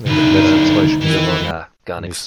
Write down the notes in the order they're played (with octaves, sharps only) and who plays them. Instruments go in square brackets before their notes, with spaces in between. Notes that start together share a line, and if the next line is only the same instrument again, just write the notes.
[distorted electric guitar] D2 B4 [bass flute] D#4
[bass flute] D#3 [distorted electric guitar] E3